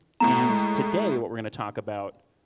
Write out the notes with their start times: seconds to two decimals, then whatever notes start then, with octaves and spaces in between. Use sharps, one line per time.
0.20 A2 A3 B3 A#5 E7
0.49 G#3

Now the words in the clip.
and today, what we're going to talk about